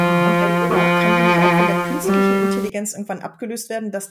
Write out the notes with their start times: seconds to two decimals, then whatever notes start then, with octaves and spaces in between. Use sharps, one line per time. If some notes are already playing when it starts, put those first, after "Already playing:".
Already playing: F3
0.73 F3
2.05 G3